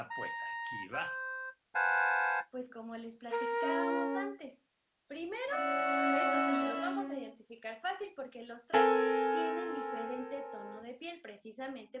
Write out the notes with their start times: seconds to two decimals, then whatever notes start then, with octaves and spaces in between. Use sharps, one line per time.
0.10 A#5
0.93 C5
1.75 B4 C5 F5 F#5 G#5 A5
3.31 A#4
3.64 C#4
5.52 C#4 E4 D5 F#5 E6
8.73 C4 A4 A#4 G#5